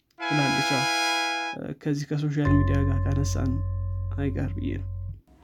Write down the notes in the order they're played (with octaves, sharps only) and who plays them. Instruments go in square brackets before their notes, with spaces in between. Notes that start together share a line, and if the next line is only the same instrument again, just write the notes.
[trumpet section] E4 B4 F5 G#5
[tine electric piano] G1 F#2 C#5 C6 A6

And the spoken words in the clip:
ብላለች። ያው ከዚህ ከ social media ጋር ካነሳን አይቀር ብዬ ነው።